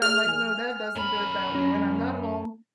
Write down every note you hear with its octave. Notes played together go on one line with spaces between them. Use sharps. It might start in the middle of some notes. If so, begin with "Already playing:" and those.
G#4 D5 F6
G#5
F#2 B5
C#4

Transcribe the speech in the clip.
I'm like, mm. no, that doesn't do it that way. When I'm mm. not home,